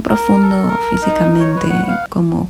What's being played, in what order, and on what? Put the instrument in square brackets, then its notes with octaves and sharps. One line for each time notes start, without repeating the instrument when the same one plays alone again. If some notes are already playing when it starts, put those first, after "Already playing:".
[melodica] A#4
A4
A#4
D#4
C#5
B4
F#5
F5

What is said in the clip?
profundo físicamente como